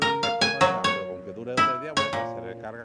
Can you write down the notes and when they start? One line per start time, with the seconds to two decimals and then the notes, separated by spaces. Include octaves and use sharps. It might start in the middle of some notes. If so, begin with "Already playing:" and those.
0.02 A#4
0.23 F5
0.41 G#5
0.61 F#3
0.84 C#5
1.57 E4
1.97 C#5
2.13 A#2